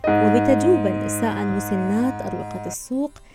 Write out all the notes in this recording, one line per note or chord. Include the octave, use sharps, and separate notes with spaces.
G#2 D#5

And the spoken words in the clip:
وبتجوب النساء المسنات أروقة السوق